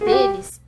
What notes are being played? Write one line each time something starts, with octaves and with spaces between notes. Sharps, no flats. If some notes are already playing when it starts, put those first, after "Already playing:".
G#4
F#4
G4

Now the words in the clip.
deles